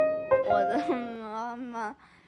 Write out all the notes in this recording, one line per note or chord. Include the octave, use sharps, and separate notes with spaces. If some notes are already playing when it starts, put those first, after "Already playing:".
Already playing: D#5
C5
F5